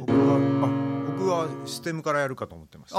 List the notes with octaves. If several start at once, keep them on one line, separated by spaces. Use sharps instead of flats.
A#2 C#3